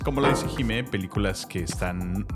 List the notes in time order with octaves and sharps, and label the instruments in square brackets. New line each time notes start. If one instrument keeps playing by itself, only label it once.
[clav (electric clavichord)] G1 D#2 F3 A4 A#4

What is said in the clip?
como lo dice Jimé, películas que están